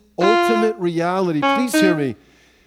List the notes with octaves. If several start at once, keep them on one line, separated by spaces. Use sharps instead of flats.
F4
C#4
D#4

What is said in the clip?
ultimate reality. Please hear me.